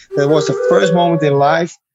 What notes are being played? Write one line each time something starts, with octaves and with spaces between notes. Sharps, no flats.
G4
A#4
G4
B4
C#5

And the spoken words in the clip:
that was the first moment in life